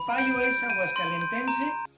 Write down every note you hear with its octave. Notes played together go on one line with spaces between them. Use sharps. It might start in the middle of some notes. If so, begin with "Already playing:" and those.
Already playing: B5
G6 D7
G6 D7
G6 D#7
C6
G6
A#5